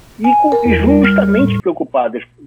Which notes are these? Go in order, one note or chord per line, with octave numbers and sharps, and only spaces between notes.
G#5
A#4
E2
G3
F6
A2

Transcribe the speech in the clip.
e, e justamente preocupadas.